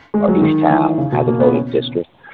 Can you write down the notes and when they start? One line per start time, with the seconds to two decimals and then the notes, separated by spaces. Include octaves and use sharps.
0.14 G#3
0.28 F#3
0.42 D#3
0.70 E3
0.98 C#3
1.12 B2
1.27 A#3
1.40 B3
1.54 C#4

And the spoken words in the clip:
or each town has a voting district.